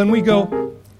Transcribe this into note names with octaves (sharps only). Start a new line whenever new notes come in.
A2 A4
F3 G#3
C3 G#4 A#4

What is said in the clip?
And we go,